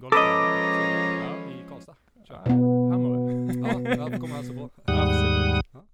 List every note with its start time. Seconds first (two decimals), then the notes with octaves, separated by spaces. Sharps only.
0.12 F3 G#3 C#4 A4 B4 D#5 A#5 D6
2.46 B2 B3
4.88 D#2 G#2 G3 F#5 D#6